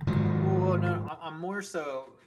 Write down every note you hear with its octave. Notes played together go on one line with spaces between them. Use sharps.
G#2 D#3 F3 F#3